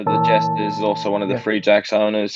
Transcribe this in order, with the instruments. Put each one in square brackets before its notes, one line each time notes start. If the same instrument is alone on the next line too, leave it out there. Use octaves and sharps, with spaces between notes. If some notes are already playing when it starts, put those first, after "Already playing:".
[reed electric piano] A#2 E3 A#4 C#5 A5 E6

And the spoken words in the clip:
of the Jesters is also one of the yeah. Free Jacks owners.